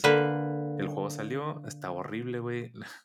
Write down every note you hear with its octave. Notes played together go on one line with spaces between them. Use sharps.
D3 A#3 B4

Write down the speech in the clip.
sacar. El juego salió, está horrible, güey.